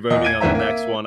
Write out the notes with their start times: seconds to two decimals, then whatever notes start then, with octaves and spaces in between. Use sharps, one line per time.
0.10 E2 A#2 A#3 D#5
0.25 G#6 D7 D#7
0.40 G#1 D3 E3 C5 E5 A#5
0.55 A#3 E5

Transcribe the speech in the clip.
voting on the next one.